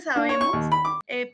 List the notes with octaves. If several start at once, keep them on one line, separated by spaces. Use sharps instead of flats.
D4
C#5
C#6
D#2
B5
D6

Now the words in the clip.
sabemos, eh,